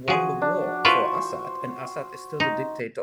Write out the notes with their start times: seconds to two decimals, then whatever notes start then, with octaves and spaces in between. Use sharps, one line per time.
0.08 F3 F#4 G#4
0.42 D4
0.85 E4 F4 B4 C5 C#6
2.40 D#4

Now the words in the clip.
won the war for Assad, and Assad is still the dictator